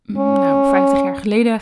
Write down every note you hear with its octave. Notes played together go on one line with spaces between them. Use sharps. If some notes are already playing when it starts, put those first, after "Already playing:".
C#4